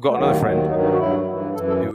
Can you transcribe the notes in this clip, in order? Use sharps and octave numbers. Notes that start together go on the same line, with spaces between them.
A3
D#2 D#3 F#3 B3
A3
D#2 D#3 F#3 B3
C4
G2 D#3 F#3 D#4
D#4
F#4
G2 F#3 E4
G2 E3
F#2 E3 A4
A4